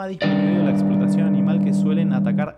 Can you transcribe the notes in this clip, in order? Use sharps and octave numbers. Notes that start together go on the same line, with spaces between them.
D#3 G3 D4 A#4 B4 D5